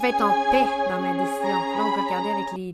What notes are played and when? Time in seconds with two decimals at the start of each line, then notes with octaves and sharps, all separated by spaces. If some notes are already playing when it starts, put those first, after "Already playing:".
Already playing: C#4 G#4 G#5
1.45 A#5
1.75 B5
2.07 A#5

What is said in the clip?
vais être en paix dans ma décision? Puis là, on peut regarder avec les